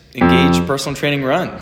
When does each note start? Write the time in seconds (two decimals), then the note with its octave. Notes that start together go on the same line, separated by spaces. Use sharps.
0.21 F2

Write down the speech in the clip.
Engage Personal Training run.